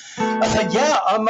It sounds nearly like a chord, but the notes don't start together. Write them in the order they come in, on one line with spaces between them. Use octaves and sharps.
B3 A3 F#4